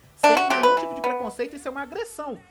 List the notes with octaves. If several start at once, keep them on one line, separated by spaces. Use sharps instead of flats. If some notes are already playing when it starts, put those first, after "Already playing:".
C3 D4
F#4
F#3 A3 C4 G4
B4
E3
B3